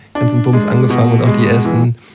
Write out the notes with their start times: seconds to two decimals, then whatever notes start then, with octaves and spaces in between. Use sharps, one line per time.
0.15 D4
0.53 G#3
0.90 B2
1.27 G#3
1.65 E3